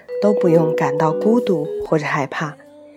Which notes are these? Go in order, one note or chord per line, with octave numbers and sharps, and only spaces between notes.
B4
B4
B3 D#4 F#4
G3 B3 D4 F#4
G#4